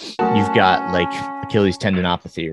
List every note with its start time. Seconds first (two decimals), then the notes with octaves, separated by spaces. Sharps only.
0.19 F#3 A3 C#4 F#4 A#4 A5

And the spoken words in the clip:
you've got like achilles tendinopathy